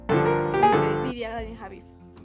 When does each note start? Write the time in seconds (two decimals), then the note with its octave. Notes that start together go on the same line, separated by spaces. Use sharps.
0.09 G2 D3 F3 A4
0.26 A#4
0.54 G4
0.63 G#4
0.72 G2 D3 F3 A4